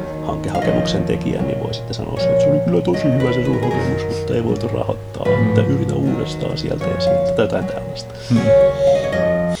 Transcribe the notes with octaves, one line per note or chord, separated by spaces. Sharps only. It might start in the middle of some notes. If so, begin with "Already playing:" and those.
Already playing: D#2 D#3 F#3
F5
D#2 C#3 F3 D#5
A#2 F#3
A#2 F3 C#5
D#2 D#3 F#3 D#5
B4
B4
A#4
G#4
F#2 D#3 F#3 A#4
G#2 F#3
G#2 F3 B4
D#2 D#3 F#3
F#2 F3 C#5
F5
A#2 F#3
D#2 C#3 F#3 C#5
C#5
F5
D#5
C#5
F2 F3 D#5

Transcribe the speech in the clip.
hankehakemuksen tekijän, niin voi sitten sanoa että se oli kyllä tosi hyvä se sun hakemus, mutta ei voitu rahoittaa, että mm. yritä uudestaan sieltä ja sieltä tai jotain tällaista. Mm